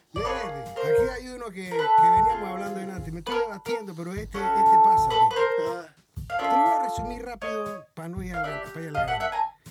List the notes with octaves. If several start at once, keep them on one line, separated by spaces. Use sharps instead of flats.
D5
A#3 D#4 G#4 B4 C#5
A#4 C5
A#4
A4 B4
C4 F4 G#4
B4
A#4
A#4
C#4 F#4 A4
A4 B4
B4
A#4 C5
F5
C#4 F4 A4 D5 E5
C#5 D#5
F5
B3 D#4 G4 D5 E5
D#5 F5
E5 F#5
E5 F#5
G#5 A#5